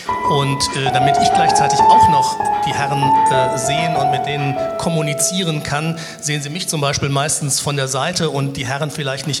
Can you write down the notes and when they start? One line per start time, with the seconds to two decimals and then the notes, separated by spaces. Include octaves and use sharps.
0.09 B5
0.25 B5
0.86 F#5
1.01 F5
1.17 F#5
1.33 G5
1.48 G#5
1.79 A5
2.40 G#5
2.71 G#5
3.02 A5
3.33 E5
3.64 F5
3.95 F#5
4.56 E5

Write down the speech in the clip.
Und äh, damit ich gleichzeitig auch noch die Herren äh, sehen und mit denen kommunizieren kann, sehen Sie mich zum Beispiel meistens von der Seite und die Herren vielleicht nicht